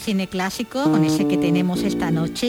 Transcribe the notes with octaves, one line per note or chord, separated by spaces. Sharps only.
D#3
D3
A#1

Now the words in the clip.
cine clásico, con ese que tenemos esta noche